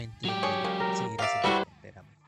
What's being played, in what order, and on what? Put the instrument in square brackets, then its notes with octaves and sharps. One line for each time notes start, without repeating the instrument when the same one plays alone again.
[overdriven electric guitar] F#3 G4
[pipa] D4 G#4 C#5
G#3 A#3 C#4
[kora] A#4
[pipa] G4 E5 [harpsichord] D5 F5
[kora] G3 E4 F#5 [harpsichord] A3 F#4 [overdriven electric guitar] B4 C5